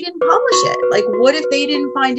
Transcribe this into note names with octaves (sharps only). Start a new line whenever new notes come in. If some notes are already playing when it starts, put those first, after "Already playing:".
B4 D6
F#4 C#6
B4
F#4
B4
F#4